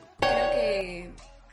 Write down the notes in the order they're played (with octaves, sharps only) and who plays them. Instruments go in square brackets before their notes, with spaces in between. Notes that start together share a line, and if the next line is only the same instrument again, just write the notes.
[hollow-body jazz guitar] C#5 F#5 G5 [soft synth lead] D5